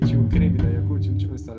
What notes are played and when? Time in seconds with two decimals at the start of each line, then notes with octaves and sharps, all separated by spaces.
0.02 A#1 D#2 B2
0.20 G2
0.33 D2 F3
0.59 D#2 D3